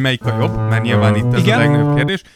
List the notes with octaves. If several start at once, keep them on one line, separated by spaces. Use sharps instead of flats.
A2
A2
G#2
B2
D3